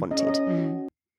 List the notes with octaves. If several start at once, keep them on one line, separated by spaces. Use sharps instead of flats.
C#4 D#5
C#5
D#5
C#4
F#4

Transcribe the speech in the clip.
wanted. Mm.